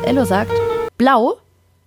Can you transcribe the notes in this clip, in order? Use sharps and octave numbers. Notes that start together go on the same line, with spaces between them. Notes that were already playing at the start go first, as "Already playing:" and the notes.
Already playing: G2 F3 A#3 A#4
A#4
A4
A4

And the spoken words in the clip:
Ello sagt Blau,